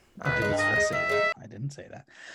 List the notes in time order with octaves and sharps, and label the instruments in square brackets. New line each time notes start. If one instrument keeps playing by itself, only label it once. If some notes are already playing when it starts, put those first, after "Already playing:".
[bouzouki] D#3 [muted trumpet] B4
[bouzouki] G#3 D#4
[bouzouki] D#3 [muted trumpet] D#5
[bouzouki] G#3 D#4
[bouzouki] D#3 [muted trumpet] E5
[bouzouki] G#3 D#4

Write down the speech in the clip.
I right, did not fair. say that. I didn't say that.